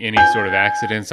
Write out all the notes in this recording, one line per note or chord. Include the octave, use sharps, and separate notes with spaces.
G#5 G6